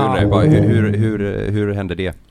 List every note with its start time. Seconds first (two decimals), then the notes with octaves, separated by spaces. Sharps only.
0.19 G#2
0.31 G#2
0.43 D#3
0.55 G#2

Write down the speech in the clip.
undrar bara hur, hur, hur, hur hände det?